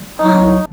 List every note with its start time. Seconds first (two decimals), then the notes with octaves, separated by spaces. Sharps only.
0.19 F#3 D#4
0.39 C2